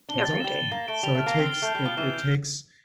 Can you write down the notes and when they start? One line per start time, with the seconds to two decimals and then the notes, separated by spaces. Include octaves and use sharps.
0.09 D4 G7
0.21 C4 A6
0.33 A#3
0.40 G3 E7
0.56 G7
0.71 A#3 A6
0.88 A3 D7
1.03 G3 F7
1.15 A3 F6
1.26 A#3
1.35 C4 C7
1.51 G7
1.62 A3 G6
1.75 G3
1.82 F3 D7
1.97 E3 E7
2.14 G6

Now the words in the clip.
every day. So it takes it it takes